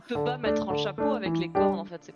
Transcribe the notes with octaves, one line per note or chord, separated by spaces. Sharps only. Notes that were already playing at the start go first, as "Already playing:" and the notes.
D3
A3 D4
D3
A3 D4
E3
G3 D4 G4